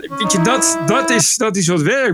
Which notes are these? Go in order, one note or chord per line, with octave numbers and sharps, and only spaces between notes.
C#4
D#4
E4
E4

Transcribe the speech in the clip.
Weet je, dat, dat, is, dat is wat werkt.